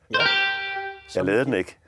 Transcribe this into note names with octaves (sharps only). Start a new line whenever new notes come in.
C5
A#4
G4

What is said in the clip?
Ja. Jeg lavede den ikke.